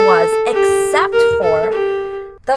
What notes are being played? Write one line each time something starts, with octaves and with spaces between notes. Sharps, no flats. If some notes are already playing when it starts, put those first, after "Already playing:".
Already playing: A4
G4
A#4
A4
G4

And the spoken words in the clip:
was, except for the